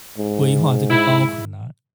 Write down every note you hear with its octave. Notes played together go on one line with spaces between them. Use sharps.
G#2
E4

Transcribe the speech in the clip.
规划这个包款啊，